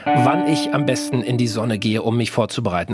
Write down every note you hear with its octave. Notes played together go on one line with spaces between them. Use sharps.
D4 F#5